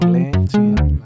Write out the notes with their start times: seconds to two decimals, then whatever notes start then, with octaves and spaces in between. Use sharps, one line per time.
0.02 F3
0.33 F#2
0.54 G#3
0.77 D2